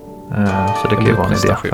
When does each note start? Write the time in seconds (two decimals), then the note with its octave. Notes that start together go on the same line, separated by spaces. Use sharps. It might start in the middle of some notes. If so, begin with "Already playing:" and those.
Already playing: G2 D3 F#3 A3
0.46 A2 G3 A#3 D#5
0.67 D#5
0.75 D5
1.05 C5
1.34 D5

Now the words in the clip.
Eh, så det kan ju vara en idé.